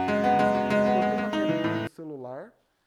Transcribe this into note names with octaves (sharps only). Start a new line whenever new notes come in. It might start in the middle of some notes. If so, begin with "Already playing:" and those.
Already playing: F#2 F#4
G#3
B3
G#3
F#4
G#3
B3
G#3
G#3
D#4
E3
A2